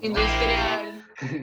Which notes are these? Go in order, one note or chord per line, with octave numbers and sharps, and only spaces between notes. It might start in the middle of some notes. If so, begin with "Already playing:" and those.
A#1 A#3 E4 F4 G4